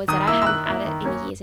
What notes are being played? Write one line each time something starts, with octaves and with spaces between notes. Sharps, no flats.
D#3 D#6
A#3 E4 E6
E6
D#3 F#6
A#3 E4
D#3
A#3 C#4